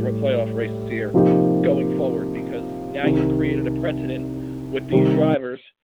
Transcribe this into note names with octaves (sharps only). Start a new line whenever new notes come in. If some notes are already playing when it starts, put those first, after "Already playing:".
Already playing: A2 G3 G4
C3 F3 A#3 D#4 G4
C2 C3 D#3
C3 D#3 G3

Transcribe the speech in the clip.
ro- playoff races here going forward because now you've created a precedent with these drivers